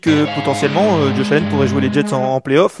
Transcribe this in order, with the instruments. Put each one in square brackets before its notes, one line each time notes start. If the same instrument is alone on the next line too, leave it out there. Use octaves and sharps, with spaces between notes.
[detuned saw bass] G#2 [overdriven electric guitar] G4 D5
[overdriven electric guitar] C#5 F5
G#3 D5
[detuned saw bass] G2
G#3